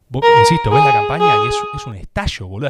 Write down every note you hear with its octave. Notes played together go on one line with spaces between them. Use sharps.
A#4
G#4
G#4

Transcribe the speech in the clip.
insisto, ves la campaña y es, es un estallo, boludo.